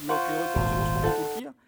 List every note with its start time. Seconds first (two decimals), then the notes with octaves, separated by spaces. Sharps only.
0.09 F4 C5 F#5 C#6
0.56 D#1 G#1 A2
1.02 D#4 A4 F#5